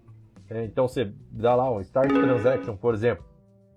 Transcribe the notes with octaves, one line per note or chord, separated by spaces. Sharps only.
C#4
G#4
B4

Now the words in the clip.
é, então você dá lá um start transaction, por exemplo,